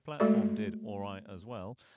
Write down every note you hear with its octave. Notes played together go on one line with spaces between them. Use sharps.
G#3 A3 F#4 A4 D5